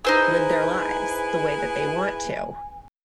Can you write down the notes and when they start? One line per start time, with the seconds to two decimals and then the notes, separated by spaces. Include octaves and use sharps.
0.05 D#4 E4 G#4 B4 C5 G#5 E6